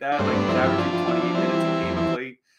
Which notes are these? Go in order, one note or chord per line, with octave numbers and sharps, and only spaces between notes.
D4
G2 A3 C4
G2 B3 D4
F3 C4 E4
F3 E4 G4
F3 D4 F4
F3
F3 E4
F3 D4
G3 C4 E4
E3
G3
F2
E3 C4 E4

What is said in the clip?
that. Like he's averaging 28 minutes a game of late.